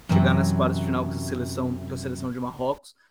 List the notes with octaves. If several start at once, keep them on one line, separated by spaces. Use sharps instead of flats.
F#2 C3 E3 F#3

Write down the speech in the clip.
Chegar nas quartas de final com a seleção, com a seleção de Marrocos